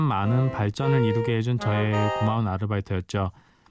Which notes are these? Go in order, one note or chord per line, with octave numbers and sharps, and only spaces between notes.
C3 E3 C4 E5
A#4
F#3 G#3
G4 C5 D#5 G#5 A#5